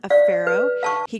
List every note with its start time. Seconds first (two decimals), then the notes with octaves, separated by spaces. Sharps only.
0.10 D5 F5
0.47 B4
0.83 F5 A5 C#6